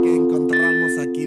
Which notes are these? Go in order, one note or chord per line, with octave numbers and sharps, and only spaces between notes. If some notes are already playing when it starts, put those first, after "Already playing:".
Already playing: C4 F4 A4
A6